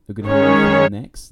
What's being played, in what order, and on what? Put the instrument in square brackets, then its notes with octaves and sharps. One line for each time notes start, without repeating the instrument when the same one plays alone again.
[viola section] D#3 G#3 C#4 C#5